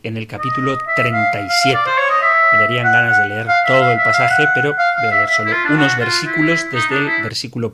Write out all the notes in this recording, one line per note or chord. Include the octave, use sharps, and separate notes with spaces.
D#5
E5
F5
F5
F5
D5
C5
C#5
D#5
E5
F#5
F#5
F5
E5
F5
E5
F5
F#5
F5
F5
E5
E5
E4
F4
D4
F#4
F4
E4
D#4
D4
E4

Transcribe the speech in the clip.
en el capítulo 37. Me darían ganas de leer todo el pasaje, pero voy a leer solo unos versículos. Desde el versículo